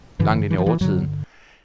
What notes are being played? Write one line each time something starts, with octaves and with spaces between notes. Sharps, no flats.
G2 D3 E3
E3
F3
E3
G2 D3 F#3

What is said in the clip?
langt ind i overtiden.